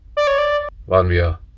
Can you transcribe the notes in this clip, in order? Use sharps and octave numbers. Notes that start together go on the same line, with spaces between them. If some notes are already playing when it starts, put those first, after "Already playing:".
D5
C#5
D5